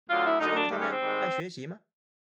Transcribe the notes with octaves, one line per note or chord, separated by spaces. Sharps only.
D2 D3 F#3 F4
E4
D2 D3 F#3 D#4
D4
G#2 D#3 G3
C#4
C4
G#2 D#3 G3